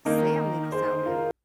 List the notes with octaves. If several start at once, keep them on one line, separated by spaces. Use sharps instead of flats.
D#3 A#3 D#4 A#4 D#5
G#4 C5
F4 A#4